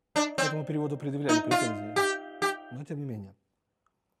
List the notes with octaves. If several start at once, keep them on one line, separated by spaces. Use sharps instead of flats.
D4
C4
D#4
F4
G4
G4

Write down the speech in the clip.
к этому переводу предъявляли претензии. Но тем не менее.